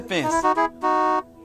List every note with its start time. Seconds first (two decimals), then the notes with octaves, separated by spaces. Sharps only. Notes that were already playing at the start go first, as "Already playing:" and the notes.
0.23 D#4
0.31 E4
0.43 D#4 F#4
0.56 E4 G#4
0.82 D#4 F#4